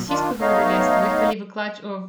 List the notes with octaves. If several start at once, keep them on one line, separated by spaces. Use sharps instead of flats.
D#3 D4 F4
A3 B3 D#4 C#5 D#5 F5